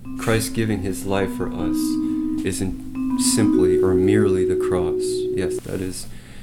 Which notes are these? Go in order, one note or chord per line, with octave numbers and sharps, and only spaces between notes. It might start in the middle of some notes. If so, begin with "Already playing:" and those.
C4
B3
B3
D#4
C4
C4
B3
C4
D#4
F#4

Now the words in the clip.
Christ giving his life for us, isn't simply or merely the cross. Yes, that is